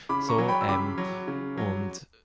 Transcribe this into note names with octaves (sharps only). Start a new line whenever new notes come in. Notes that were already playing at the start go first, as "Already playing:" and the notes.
C#3 B5 D6
A#5 C#6
F#3
G5 B5
E6
C#3 B5 D6
F#3
C#3
F#3